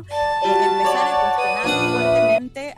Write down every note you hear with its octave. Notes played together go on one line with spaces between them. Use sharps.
D5 A5
G3 F#4
C#5 D5 F#5
B4 D#6
A#1 D4 F#5
E5